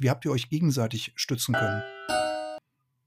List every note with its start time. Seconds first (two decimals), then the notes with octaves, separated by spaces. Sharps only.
1.54 G4 E5 F#6
2.09 D#4 F#5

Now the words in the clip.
Wie habt ihr euch gegenseitig stützen können?